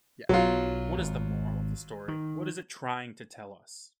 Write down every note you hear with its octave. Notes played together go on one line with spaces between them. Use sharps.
B1 F#3 B3 F4
G#1
D#3